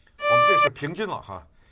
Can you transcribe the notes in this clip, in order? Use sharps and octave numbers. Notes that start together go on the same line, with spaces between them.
D5